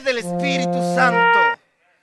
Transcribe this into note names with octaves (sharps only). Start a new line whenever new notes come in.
F3
A#4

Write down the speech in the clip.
del Espíritu Santo.